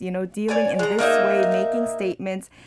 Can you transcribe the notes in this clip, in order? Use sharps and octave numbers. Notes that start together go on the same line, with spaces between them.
C#5 D5 G#5
G#3 A#5
A#3 D#4 D#5 E5